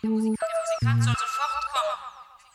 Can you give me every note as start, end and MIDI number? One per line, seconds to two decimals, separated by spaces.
0.04 0.35 57
0.42 0.78 76
0.82 1.14 46
1.15 1.67 88
1.76 1.94 75